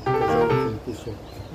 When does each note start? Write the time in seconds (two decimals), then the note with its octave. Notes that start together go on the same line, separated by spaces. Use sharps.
0.06 C3 G4
0.14 A4
0.21 G4
0.28 D#3 A#3
0.41 A#4
0.50 C3 A4